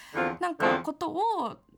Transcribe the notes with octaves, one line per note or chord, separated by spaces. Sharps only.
E2 D3 F3 C4 F4
E2 D3 F3 C4 F4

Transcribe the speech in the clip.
なんかことを